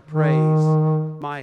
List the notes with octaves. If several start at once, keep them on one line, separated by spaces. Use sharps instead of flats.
D#3